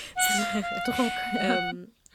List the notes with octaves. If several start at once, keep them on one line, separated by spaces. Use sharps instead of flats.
F#5
F5
F5
F#5